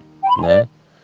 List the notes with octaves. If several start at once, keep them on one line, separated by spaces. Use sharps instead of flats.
G5
B5
C6
G#5
D5